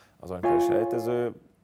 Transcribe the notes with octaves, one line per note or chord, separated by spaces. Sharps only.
F4 C#5 G#5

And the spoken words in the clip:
az olimpiai selejtező,